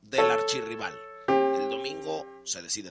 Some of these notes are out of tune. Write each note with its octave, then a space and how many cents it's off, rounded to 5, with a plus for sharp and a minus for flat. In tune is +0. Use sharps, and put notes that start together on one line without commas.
A4 +0 C#5 +0
C4 +45 G4 +25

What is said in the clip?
del archirrival. El domingo se decide